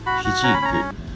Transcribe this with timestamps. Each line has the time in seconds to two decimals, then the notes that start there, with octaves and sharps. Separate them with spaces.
0.06 F#4 B5
0.25 F#4
0.44 C#4 A#5
0.54 B5
0.62 C#4 A#5
0.74 A#5